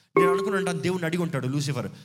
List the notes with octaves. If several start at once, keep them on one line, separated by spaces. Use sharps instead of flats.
G4